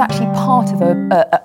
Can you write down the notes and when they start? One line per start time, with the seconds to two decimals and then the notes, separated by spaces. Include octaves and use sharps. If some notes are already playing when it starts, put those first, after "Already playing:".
Already playing: A3
0.09 D3 G3
0.33 D3
0.57 F3
0.81 C#4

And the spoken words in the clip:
actually part of a, a,